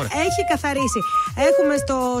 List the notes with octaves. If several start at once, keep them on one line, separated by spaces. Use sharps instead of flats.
F5
C6
D#6
C#5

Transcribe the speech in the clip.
ωραία. έχει καθαρίσει. Έχουμε στο,